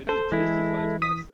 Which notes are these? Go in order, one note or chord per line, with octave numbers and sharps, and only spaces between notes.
A4 C5
E3 G#3 E4
D#6 B6